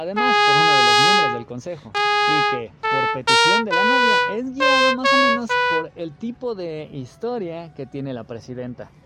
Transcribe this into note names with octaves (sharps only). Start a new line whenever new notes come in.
G#4
G#4
A4
A#4
B4
C5
C#5
B4